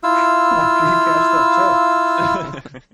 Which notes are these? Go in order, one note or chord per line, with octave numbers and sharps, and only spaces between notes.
E4 F4 F5 E6